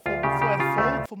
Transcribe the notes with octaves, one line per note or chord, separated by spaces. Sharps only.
D2 F4
C#3 G4
C#3 G4
C#3 F4
D2 A3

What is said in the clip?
von, von Erfolg, von